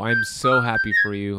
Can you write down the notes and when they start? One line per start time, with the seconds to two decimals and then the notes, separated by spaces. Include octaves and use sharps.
0.09 G6
0.44 D#6
0.52 F6
0.74 G6
0.92 A#6
0.97 G#6